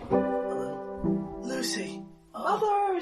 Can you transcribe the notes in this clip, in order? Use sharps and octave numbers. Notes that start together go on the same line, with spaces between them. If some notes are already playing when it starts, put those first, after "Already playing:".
G3 C4 G4 B4 D5
E3 G3